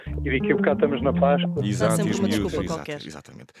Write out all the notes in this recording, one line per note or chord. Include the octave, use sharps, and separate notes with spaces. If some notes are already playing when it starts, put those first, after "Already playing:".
D2
G#3
G3
A2
A#3
E2
F3
B2
E3
A#3
D#1
A#1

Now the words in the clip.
e daqui a bocado estamos na Páscoa. Exato, e os miúdos, exato, exatamente.